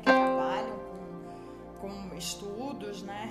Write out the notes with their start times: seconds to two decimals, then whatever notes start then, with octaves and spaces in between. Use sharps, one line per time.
0.07 C4 G4 C5 G5